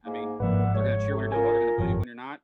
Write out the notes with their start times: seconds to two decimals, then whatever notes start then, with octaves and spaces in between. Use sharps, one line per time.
0.05 G#2 A#3
0.40 G1 G#2 F3 A#3 B4 D5 E5 F#5
0.75 G#3 C#5
1.10 A2 C3
1.32 F4 A#4 G#5
1.78 G#1 F#2 A2 D#3 F3